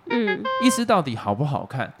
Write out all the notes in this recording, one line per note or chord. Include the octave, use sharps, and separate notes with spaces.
A#4
G#4
C5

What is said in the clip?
嗯，一尸到底好不好看？